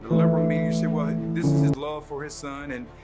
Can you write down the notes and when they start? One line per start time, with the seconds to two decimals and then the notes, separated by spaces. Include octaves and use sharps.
0.10 E3 A3 E4
1.43 D3 F3 C#4 E4